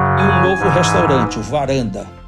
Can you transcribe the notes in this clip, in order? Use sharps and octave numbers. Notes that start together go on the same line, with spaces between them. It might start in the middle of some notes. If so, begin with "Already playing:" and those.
Already playing: F#2 C#3 F#3
G#5
G#2 E3